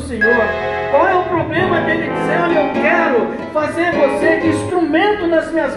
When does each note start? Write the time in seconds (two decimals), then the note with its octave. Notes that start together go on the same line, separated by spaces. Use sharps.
0.21 F#4 G#4 C5 E5 F#5 G#6
1.57 E2 A2 G3 G#3
2.07 E3 G#3 C4 D4 F#4 A4
2.49 C#4 G4 G5
2.74 A#3 C#4 F4 A#4 C#5 E5
3.39 E4 E5
3.92 G#3 C#4 A#4 D5
4.21 C3 F4 G#4
4.40 G#2 C#4 C5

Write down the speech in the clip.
Senhor? Qual é o problema dele dizer, olha, eu quero fazer você de instrumento nas minhas